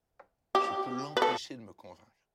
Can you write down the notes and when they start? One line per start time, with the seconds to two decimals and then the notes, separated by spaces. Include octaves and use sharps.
0.55 G4
1.17 B4
1.22 A4